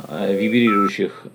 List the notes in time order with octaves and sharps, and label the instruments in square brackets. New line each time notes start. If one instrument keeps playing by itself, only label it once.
[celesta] B4
D7
E6